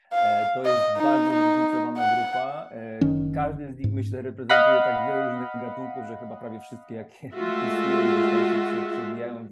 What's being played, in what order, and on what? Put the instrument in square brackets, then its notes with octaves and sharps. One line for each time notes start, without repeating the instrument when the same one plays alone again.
[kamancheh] F5
D#5
D#4
D#4
F#5
[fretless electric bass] F#1 D#3 C#4
G#2
[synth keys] D#5 F5 F#5 B5
[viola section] G#3 A3 F4 F#4 E5